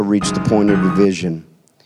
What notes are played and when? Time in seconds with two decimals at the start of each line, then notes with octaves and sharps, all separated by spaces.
0.21 F#1 F#2 D#3 G#3 D#6
0.68 F#1 F#2 D#3 G#3 F#6
0.75 D#6
0.83 C#6
0.90 D#6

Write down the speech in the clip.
reached the point of division